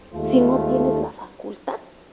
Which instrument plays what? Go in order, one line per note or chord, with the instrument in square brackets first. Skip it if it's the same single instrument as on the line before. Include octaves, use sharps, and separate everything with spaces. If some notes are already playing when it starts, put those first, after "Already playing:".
[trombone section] D#2 D#3 G#3 A3 F4 A4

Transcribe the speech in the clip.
si no tienes la facultad